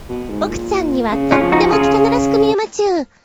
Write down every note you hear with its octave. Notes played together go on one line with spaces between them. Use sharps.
B2
G#2
A#2
C#3
C#4 F4
F3
D#4 F#4
C#3 F4 G#4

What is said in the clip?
僕ちゃんにはとっても汚らしく見えまちゅ